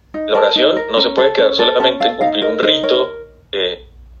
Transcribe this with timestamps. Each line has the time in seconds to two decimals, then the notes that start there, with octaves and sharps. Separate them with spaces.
0.14 D#4
0.34 A#4 A5
0.56 D#4
0.76 A#4
0.97 C#4 A#5
1.18 A4
1.38 C#4
1.59 A4
1.80 C#4 A5
2.00 A4 F5
2.21 D#4 F5
2.42 A#4 D#5
2.63 D#4 C5
2.83 A#4 C#5